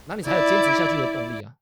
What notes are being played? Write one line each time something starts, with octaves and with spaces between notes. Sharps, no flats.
E4 D5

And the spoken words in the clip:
那你才有坚持下去的动力啊！